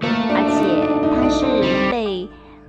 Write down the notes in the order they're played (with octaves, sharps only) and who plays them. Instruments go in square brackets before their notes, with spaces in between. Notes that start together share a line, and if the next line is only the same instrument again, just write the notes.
[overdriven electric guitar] A3 [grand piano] A#3
[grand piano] D4
D4
D#4
D4
D#4
D4
C4
[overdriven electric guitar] G3